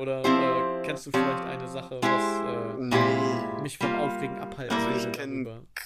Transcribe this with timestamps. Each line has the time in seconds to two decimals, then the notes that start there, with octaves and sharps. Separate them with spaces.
0.24 F3 C4 E4 G4 C5
1.14 F3 C4 G4 C#5
2.02 G#3 E4 G4 C5
2.91 A#2 G#3 E4 G4 C5
3.80 G3 A#3 F4
4.70 G3 A#3 E4 A#4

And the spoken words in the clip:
oder äh, kennst du vielleicht eine Sache, was äh, nee. mich vom Aufregen abhalten also würde darüber?